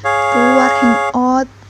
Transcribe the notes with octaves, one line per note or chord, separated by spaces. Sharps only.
G#4 C#5 F5